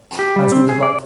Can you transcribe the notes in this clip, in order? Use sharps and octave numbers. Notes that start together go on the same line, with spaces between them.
G4
G3
C4
G#4
D5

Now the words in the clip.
as we would like